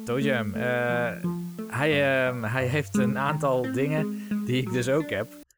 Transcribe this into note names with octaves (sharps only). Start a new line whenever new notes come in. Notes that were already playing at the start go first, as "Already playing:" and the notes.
Already playing: A3
A3
A3
F3
F3
A3
G2
G2
G2
G#3
D#3
C4
G#3
G#3
F#3
D4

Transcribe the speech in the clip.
Toejam. eh hij, ehm, hij heeft een aantal dingen die ik dus ook heb.